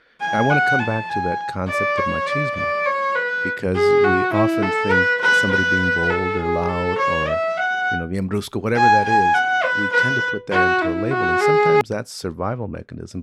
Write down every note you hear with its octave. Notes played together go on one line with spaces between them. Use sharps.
G#5
F#5
A5
G#5
D5
C#5
D5
D5
C#5
B4
G#4
F#4
E4
A4
B4
B4
B4
A4
G#4
A4
C#5
E5
F#5
G#5
G#5
F#5
B4
B4
F#4
E4
F#4
G#4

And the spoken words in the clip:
I want to come back to that concept of machismo because we often think somebody being bold or loud or, you know, bien brusco, whatever that is, we tend to put that into a label. And sometimes that's survival mechanism.